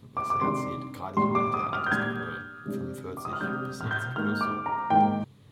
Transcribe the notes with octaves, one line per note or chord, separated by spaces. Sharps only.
D6
D6
C3 D#3 G3 D4 C6
A#2 G3 D4 C6
D6
D#6
F6
G6
A#2 G3 D4 G#6
C3 G3 D4
D6
D#6
F6
C3 G3 D4 G6
F6
G6
G#2 D#3 A#3 D#4 F6
D6
A#5
G#2 D#3 A#3 D#4 G5